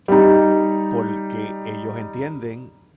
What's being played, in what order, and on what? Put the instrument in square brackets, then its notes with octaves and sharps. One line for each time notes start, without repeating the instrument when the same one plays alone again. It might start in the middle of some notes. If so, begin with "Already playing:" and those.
[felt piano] G3 D#4